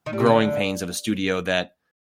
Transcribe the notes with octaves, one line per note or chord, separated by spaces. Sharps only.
D#3
G3
C3
D3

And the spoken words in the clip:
growing pains of a studio that